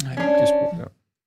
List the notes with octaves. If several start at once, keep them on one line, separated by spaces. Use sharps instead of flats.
C#4 D4